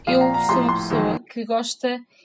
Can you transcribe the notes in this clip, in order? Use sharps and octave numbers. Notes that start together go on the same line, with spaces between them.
A#2 F3 F5
A#5
A#5
A2 F3 C6
C6
F2 D#3 F#3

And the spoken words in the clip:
Eu sou uma pessoa que gosta